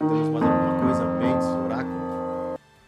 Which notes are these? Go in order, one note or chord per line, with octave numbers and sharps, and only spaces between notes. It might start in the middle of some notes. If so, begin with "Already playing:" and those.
D#3
F2
F2
F2